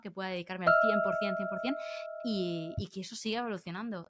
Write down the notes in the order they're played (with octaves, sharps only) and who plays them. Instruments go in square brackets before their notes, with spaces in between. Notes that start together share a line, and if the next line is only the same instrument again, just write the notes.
[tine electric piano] D#5 E5 E6 F6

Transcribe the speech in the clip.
Que pueda dedicarme al 100%, 100%, y, y que eso siga evolucionando.